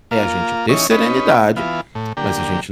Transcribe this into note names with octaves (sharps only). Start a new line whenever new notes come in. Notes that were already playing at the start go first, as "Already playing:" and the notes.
A#3 F4
E3 C#4 D#4 C#5
C#4 D#4 B4
E3 B3 F4
A2
D3 A#3 G4